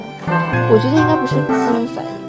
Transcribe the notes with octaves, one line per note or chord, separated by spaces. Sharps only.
E3 D4 C5
A#2 F3 G#5
F#4 C5 G5
G2 D3
F#2 A3 C4 F#4 A4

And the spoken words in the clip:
啊，我觉得应该不是高原反应，